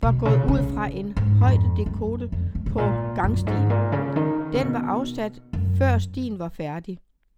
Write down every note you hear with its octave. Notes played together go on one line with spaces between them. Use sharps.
B2
C#3
C#3
G#2
F2
F#2
F2
F#2
G#2
A#2
F#2
G#2
A#2
C#3
D#3
C#3
B2
F#2